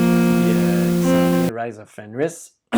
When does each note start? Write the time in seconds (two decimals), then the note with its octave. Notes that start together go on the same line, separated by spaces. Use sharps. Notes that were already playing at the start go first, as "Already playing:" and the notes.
Already playing: F3 A#3
1.04 C4